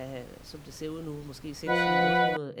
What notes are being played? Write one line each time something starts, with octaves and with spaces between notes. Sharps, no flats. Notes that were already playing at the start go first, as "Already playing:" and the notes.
F3 B4 D#5 F#5